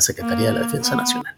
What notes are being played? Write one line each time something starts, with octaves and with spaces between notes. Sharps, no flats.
A#3
B3